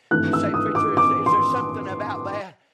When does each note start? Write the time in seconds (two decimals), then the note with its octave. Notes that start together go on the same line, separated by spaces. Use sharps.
0.11 G#1 G2 E3 A3 F#6
0.33 E6
0.54 D#6
0.75 D6
0.97 D6
1.26 C6